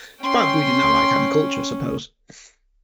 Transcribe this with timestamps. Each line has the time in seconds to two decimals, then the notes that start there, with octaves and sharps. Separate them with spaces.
0.22 C#4 G5 C6